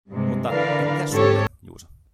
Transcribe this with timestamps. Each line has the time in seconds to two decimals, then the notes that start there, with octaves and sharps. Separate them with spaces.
0.11 G2 C3 G#3
0.51 D3 E3 A#4 B4 D5 F5
1.12 G#2 C4 G4 A4 C#5